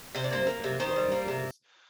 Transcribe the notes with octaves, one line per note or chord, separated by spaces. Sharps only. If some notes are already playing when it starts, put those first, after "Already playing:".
C3 C5
D5
A#3 C5
A#3
C3
D#3 C5
G3
A#3
C3